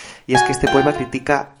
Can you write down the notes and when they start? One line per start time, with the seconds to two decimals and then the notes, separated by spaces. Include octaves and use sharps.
0.35 F#4 G#5
0.67 F4 G5